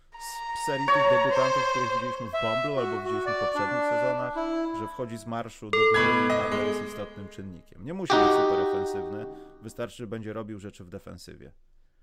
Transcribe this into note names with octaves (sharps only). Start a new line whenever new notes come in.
A#5
C#5
C5
E5
F#4
F#4
D5
D4
E4
A4
B2 B5 G#6
D#5
G#3
D#4 F#4 G4